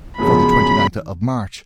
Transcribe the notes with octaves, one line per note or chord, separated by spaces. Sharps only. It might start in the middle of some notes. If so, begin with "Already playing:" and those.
F#2 C#3 F3 G#3 B3 B5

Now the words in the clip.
for the 29th of March.